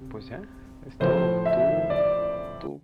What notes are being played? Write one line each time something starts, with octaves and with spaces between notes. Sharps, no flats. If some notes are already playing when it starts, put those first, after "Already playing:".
Already playing: C3
A2 F3 C5
E5
D5